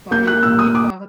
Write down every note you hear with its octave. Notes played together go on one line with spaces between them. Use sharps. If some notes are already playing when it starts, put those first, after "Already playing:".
A#3 G6
F#6
A#2 E6
D#6
D6